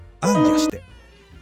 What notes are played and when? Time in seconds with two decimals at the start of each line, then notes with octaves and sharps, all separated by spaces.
0.24 B4
0.35 D#4
0.44 D4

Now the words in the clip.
暗夜して